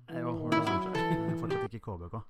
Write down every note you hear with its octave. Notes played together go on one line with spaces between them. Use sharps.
E3
D#3
E4
F#3 E4
E3 A4
G4